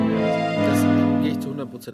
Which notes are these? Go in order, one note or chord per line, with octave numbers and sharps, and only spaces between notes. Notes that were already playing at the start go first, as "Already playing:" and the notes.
Already playing: A2 E3 A3 C4 E4
D#5 F5
G#2 E3 G#3 B3 D4